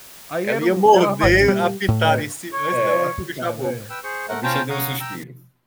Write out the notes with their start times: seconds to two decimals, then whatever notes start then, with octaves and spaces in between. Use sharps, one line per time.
1.24 G#1
1.48 G3
1.89 A2
2.53 C#5
3.90 B4 G5 E6
4.03 G#4 C5 C#6
4.29 A3 A#4 F#5
4.43 C#4 F4 C5 G5 A5 A#5
4.69 C#5 F5 F#5 A#5 D#6
5.00 G5 A#5 E6